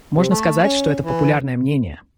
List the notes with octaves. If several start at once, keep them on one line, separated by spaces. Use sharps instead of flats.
C3
A3
C#4
E3